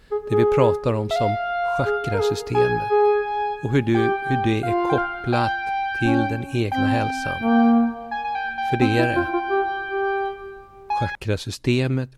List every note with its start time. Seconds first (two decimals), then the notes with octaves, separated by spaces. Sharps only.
0.11 G#4
0.29 G#4
1.11 E5
1.16 F5
1.86 G#4
2.14 A#4
2.20 G#4
2.55 G#4 G#5
2.90 G#4
3.94 G4 G5
4.63 F4 F5
4.90 G5
4.98 F5
5.32 G5
6.03 C#4
6.72 C4 G5
7.42 A#3
8.11 G#5
8.24 G#5
8.35 G5
8.58 G5
8.81 C4 G5
8.98 E4
9.16 F4
9.33 F4
9.50 G4
9.85 G4
10.90 G#5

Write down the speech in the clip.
Det vi pratar om som chakrasystemet och hur, du, hur det är kopplat till den egna hälsan. För det är det. Chakrasystemet